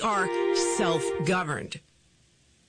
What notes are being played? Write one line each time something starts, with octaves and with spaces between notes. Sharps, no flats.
F4 G4 A#4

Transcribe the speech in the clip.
are self-governed